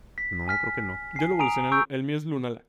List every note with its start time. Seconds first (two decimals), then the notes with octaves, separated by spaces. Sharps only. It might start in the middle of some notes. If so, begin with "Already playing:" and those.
0.18 B6
0.48 G#5 F6 B6
1.16 G#5 C7
1.39 G#5 A#5 D#6 D7 F7
1.72 C#6 E6 G6 D7